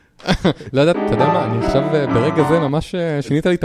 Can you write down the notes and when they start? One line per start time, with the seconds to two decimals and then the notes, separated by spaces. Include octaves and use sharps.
0.94 G#3 D4 D#4 F#4 G4
1.17 A2 F3 G3 D5 A5 D#6
1.61 F#3 D#4 E4 E5 F#5
2.07 A1 F#2 A2 D6
2.38 D4 F#5 A#5 C6